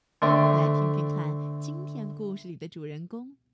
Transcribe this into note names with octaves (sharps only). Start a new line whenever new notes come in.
D3 A3 C4